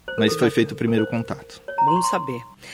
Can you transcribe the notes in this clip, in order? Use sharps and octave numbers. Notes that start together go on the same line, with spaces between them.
C5
A#4
A4
A#4
C5
C#5
A#5
C6
C#6
C6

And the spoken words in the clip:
Mas que foi bacana. feito o primeiro contato. Bom saber.